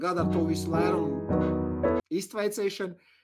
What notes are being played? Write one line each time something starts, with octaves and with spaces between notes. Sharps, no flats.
F#2 D#3 F#3
E3 G#3 D#4 G#4
E2 D#3 F#3 B3
B3 E4 A4 C#5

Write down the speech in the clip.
gadu ar to visu lērumu iztveicēšanu,